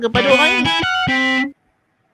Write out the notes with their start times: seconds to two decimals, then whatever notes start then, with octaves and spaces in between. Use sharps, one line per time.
0.15 G3 D5
0.30 B3 D#7
0.65 E4 G#5
0.83 F#5 F6
1.08 C4 B6